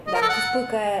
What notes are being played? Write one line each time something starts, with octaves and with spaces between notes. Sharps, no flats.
D#5
A#4
A4
F#5